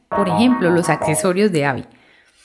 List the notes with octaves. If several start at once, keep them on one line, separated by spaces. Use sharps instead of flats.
F#3 D#4 D#5
G#2
F#3 D#4
G#2
F#3 D#4
G#2 D#5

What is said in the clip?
Por ejemplo, los accesorios de Abby.